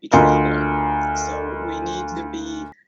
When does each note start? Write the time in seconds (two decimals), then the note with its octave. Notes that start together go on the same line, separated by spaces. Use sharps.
0.11 D2 F4 A#4 D#5